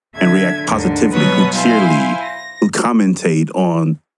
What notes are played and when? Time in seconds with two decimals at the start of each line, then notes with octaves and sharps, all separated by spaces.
0.15 D3 E5 G#6
0.67 D#2 G#2 D3
1.12 B2 F#3 G3 B4 C#5 D#6
1.53 E4 C5 F5 G#5
2.23 A#6